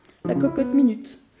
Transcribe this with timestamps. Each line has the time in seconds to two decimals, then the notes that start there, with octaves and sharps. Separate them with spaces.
0.25 F3
0.35 C#3
0.46 E4
0.57 B3